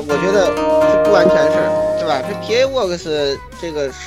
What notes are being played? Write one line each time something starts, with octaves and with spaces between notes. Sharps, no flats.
F3 A#3 D4 F4
F4
D4
D#4
D#3 A#3 D4 F4
D#4
D#4
F4
F3 G#3 C4 D#4
F3 C4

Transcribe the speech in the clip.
我觉得这不完全是，对吧？这 P A Works 这个